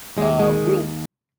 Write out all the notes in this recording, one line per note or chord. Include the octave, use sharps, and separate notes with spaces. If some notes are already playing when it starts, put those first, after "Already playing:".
D#2 G#3
D#3 G#3
D#2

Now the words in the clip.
э, был